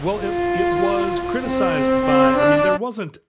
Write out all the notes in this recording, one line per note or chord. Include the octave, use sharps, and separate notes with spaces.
F4
C4
C4
C4
D4